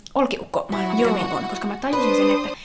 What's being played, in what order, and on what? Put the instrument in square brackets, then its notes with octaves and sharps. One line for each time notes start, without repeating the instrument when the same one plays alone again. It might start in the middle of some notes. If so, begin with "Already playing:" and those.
[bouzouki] E4 [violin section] F#4
[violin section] D4 C5 D#6 [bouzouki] B4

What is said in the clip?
olkiukko-maailmaa, mitä meillä on. Koska mä tajusin sen, että